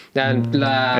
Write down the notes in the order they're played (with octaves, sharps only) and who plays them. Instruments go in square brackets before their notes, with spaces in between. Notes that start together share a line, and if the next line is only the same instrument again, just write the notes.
[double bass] A#2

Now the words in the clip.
ya la...